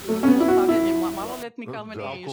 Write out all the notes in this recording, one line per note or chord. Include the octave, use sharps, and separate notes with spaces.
A3
C#4
B3
E4
F#4
E4